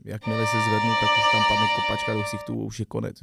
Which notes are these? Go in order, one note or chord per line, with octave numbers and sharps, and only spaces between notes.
D5 A#5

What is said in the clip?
Jakmile se zvednu, tak už tam padne kopačka do ksichtu, už je konec.